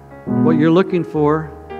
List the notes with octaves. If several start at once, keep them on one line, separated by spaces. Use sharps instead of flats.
B2 G#3 B3